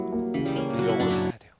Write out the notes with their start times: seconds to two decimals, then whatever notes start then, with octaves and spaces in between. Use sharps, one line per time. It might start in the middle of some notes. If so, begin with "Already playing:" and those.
Already playing: F#3 G3 A#3 E4
0.13 A#3
0.34 C#3 E3
0.45 G3
0.56 A#3 C#4
0.79 F#3 F#4
0.89 E4
1.00 F#2 D4
1.11 E4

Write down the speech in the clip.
우리 영으로 살아야 돼요.